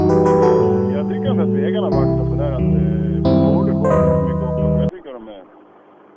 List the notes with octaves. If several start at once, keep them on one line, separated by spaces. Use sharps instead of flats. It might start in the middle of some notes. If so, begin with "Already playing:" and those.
Already playing: F#2 E3 G3 D#4 F#4
G4 B4
G4 B4
F#4 A4
A2 G3
A2 G3
C2 C3 E3 E4 G4
D#2 D#3 F#3
F#2 D#3 G3 C4 E4
C5
D#2 D#3 F#3 B4 D#5
D#2 D#3 G3